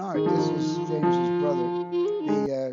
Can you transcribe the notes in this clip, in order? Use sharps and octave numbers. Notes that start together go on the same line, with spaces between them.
D#3 G#4
F3 G4
D#3
F4
D#4
F4
F4
F3 F4
F4
G#4
D#4
G#3